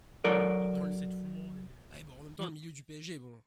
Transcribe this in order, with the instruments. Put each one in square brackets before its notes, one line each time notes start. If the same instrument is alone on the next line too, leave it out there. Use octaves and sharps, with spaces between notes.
[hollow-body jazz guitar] F#3 A4 A#4 D5